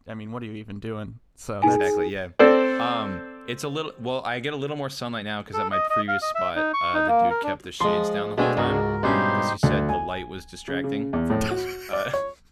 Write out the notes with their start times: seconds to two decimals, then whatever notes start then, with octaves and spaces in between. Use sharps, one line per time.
1.62 D#4 G#4 G#5
2.39 C4 A4 C5 D5
5.54 A4
5.72 D#5
5.90 D#5
6.08 F5
6.22 D#5
6.35 E5
6.56 D#4
6.74 C#6
6.94 D#4
7.08 A#3
7.30 A#4
7.43 D4
7.81 F3 G#3 C6
8.38 B2 G#3 A3 C4 D4 G5 G#5
8.57 C#2 G#2 F#4 A#4
9.03 G2 B2 C#4 D#4 G4 C5 E5 F5
9.63 D2
9.89 G#5
10.68 C#3
10.84 C#3
11.13 E2
11.30 A2
11.50 F#4
11.93 D5
12.13 C#5